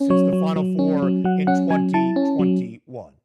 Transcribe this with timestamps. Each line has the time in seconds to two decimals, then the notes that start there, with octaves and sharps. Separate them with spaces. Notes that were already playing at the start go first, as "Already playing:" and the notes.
Already playing: C#4
0.10 F#3 C#5
0.33 F#3
0.56 F#3
0.79 C#4
1.02 F#3
1.24 F#3 F#5
1.47 C#4 F#5
1.71 F#3 G#5
1.94 E4 A5
2.16 C#4
2.39 F#3